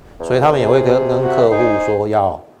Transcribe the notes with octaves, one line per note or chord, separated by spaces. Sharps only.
E2
C3 G#4
F#4 E5
D#4 C5 G#5